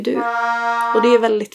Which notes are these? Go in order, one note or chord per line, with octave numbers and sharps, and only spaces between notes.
A#3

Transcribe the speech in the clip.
du. Och det är väldigt